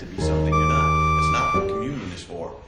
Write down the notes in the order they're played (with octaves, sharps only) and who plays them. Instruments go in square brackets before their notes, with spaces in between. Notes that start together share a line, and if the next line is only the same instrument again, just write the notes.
[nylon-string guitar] D#2 G#4
[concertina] D6
[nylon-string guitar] G4 D5